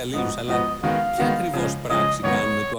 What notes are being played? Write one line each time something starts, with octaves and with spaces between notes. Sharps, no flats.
G#2 F3 B3 F#4 D#5
G#2 F3 B3 F#4 D#5
D#3 G#3 B3 F#4 F5
D#3 G#3 B3 F#4
C#3 F3 G#3
C#3 F3 G#3 D#5
G#2 D#3 F#3 B3 F#4 C#5